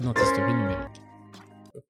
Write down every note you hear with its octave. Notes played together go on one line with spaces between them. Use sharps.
C#4 E4 A#4 C5 C6 A6